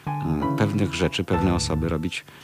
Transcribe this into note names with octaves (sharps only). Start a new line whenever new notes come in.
D3 G#5
C#3 E3 B5
D2 G#2 B4 A5 E6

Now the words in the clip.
Mm, Pewnych rzeczy pewne osoby robić